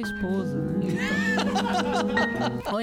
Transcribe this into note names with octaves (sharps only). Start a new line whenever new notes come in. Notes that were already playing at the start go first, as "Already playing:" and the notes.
G#3 G6
G2
B3
D#3
G#3
G2
G2
B3
G#3
B3
B3
G#3
A#3 A#6
B2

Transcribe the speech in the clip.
a esposa. né? Então... Ou